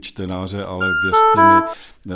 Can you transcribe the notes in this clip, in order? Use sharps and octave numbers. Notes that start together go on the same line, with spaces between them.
F6
A4
E4